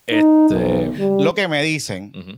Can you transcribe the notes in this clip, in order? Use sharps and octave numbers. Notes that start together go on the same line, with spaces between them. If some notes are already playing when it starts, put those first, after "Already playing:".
D#4
B1
G3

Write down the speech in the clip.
Este, lo que me dicen,